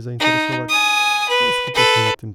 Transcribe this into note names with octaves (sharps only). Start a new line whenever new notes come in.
D#4
G#5 D#6
B4
A4 B4